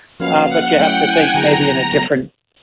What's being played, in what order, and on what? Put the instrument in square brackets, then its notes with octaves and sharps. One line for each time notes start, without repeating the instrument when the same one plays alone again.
[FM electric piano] F3 A#3 C#4 F#4 B4 [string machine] F5
[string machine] F#5
[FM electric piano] F#3 A3 C#4 E4 [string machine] G5
[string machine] G#5
[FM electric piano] D3 F#3 B3 E4 G#4 [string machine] A#5
[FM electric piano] C#3 F#3 B3